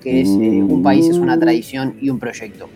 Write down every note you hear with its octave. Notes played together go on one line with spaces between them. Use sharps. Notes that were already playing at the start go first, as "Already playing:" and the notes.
F2
G2
A2
G2
F2
G2
E3
F3
E3
E3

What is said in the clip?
que es eh, un país es una tradición y un proyecto.